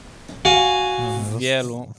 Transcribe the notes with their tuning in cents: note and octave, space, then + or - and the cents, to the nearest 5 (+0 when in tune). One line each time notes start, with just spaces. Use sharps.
F#4 +0 F5 +20 G#5 +0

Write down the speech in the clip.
No, no, w roz- wielu.